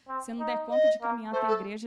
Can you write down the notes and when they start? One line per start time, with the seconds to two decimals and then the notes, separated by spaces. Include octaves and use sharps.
0.08 C4
0.39 D#4
0.70 D#5
1.01 A#3
1.32 A3 C5
1.48 A4